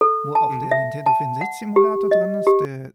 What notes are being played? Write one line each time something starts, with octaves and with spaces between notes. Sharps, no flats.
A4
A5
E5
A5
F#5
G4
D#5
G4